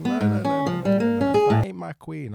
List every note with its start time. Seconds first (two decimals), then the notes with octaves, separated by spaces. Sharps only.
0.05 B3
0.21 G#2
0.44 C#4
0.66 F3
0.85 G3
1.00 A#3
1.21 C#4
1.34 G#4
1.50 A2